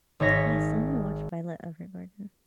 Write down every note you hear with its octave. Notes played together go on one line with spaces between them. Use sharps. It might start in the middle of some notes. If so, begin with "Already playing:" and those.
G#1 G#3 C#5 A#6 B6